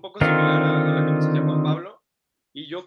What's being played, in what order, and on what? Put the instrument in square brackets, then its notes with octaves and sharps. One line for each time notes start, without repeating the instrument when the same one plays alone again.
[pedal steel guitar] D3 D#3 C4 D#4 F4